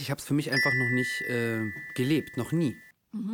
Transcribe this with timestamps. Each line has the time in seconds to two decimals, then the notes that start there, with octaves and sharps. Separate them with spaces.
0.52 A6 B6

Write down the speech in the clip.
Ich habe es für mich einfach noch nicht äh, gelebt, noch nie.